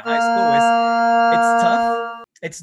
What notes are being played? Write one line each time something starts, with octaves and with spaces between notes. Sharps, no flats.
A#3 F6